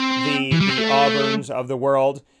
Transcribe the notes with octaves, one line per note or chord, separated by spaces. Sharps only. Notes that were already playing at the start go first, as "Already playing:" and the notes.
Already playing: C4
E3
G3
C4
A3